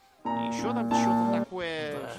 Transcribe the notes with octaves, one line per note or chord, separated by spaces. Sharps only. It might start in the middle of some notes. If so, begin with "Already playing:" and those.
A#2 A#5
A#2
A#2 A5
G3